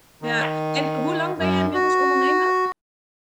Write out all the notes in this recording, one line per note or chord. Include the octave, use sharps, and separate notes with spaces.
D#3
F#2
F#4